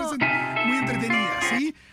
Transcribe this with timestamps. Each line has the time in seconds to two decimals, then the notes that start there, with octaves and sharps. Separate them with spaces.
0.21 C3 D#4 F4 E5 G#5 A5
0.56 A4 E5
0.82 A2 C3
1.10 F4 D5
1.41 D3 C4 C#4 F4 G#4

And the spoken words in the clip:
parecen muy entretenidas, ¿sí?